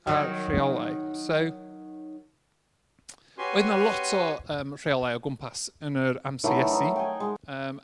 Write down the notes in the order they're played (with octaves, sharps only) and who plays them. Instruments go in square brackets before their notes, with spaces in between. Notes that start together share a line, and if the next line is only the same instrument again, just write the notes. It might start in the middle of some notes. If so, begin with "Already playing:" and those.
[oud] D#3 F#3
[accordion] C#4 F#4 G4 B4 G#5 C6
[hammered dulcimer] D#3 E3 F#3 A3
D#4
G5 G#5
G#3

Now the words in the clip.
a rheolau. So, oedd yna lot o um, rheolau o gwmpas yn yr amser Iesu. Um,